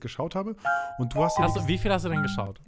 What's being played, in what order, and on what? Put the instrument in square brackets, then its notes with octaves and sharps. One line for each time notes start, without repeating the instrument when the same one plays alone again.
[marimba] F5 G#5 F6 G6
D#5 G#5 A5
D#2 G#2 G5
G3 F6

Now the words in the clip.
geschaut habe. Und du hast ja Hast du, wie viel hast du denn geschaut?